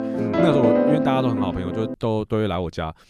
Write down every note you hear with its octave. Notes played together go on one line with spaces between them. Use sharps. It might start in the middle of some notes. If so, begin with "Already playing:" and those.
Already playing: A2 C4
F3 G#3
E4
A2 D4 F4
B3 D4
G#3 B3 D4
C4
A2 C4
E3 G#3
C3 B3
C4
E3 G#3
C4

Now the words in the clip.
嗯，那时候因为大家都很好朋友，就都都会来我家，